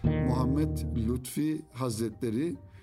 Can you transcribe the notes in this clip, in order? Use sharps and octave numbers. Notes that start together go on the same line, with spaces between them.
D#2 A#2 D3 D#3